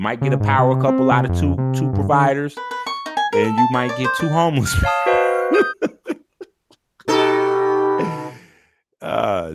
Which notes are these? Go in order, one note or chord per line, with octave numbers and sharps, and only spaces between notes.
C#3
G#2
C3
C4
C3
F2
C3
G2
D3
B4
B4
C#6
D#4
G#5
A#4
A4
A5
C#5
D5
C5
D5
F6
C#5 F5 A5 D#6
F#4 B4 C5 D#5 F5 G5
D#6 G6
B2 D#4 G4 A4